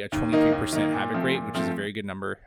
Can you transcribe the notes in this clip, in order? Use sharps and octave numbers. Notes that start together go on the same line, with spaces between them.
D#2
D#3 A#3 D#4
D#2
D#3 A#3 D#4
A#2
F3 A3 C4
A#2
F3 A3 C4